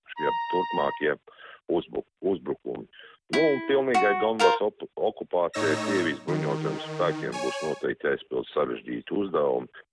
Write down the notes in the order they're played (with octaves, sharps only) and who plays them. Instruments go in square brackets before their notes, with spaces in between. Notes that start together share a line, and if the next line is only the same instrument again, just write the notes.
[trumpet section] A#5
[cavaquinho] E4
F#4
F4 A#4 C5
[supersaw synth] A2 D#4 C#5 E6 A#6
D#3
C#5 G#5